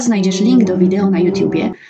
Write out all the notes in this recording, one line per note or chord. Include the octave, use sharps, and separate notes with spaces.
F#3 G3
G3
D#3
F#2
F#2
F#2
F#3 G3
C2
F#3